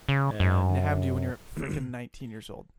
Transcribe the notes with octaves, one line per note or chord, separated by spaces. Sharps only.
C#3
F#2